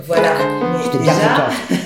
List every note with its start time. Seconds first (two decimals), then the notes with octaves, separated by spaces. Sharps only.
0.17 G#3 B4
0.39 D3 C5
0.61 B3
0.85 B3
1.07 D3 C5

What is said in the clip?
voilà. Mais J'étais bien content.